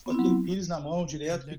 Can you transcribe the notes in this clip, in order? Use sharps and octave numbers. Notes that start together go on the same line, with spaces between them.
F#3 B3 C4 E4